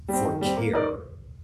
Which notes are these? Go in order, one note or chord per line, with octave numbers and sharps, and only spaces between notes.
G3 C4
D#3
G3 C4
A#3
D#4 A#4 D5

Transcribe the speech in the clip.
for care.